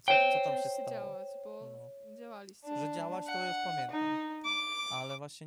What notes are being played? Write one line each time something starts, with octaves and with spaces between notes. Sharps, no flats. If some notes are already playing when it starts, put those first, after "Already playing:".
C5 C#5 G5
D4
F#5
D#4
D6